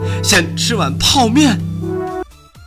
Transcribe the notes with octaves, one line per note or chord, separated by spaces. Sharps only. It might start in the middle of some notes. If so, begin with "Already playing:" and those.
Already playing: G2 E3 A4 B4
E4 F#4